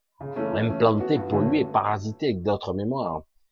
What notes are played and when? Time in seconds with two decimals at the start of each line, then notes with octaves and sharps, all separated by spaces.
0.21 C#3
0.36 E3 A3 C#4
0.52 E3
0.68 A3 C#4
0.85 E3
1.00 B3 F#4
1.16 G2
1.32 D3 A3 C#4 F#4